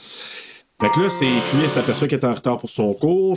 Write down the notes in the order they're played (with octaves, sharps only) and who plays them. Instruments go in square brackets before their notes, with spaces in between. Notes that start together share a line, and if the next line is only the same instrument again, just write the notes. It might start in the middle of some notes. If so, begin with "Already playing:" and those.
[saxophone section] F3 [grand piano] A#5 D6
[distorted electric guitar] C#2 D#4 [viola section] D3 F#4 F#5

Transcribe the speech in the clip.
Fait que là, c'est Tree, elle s'aperçoit qu'elle est en retard pour son cours.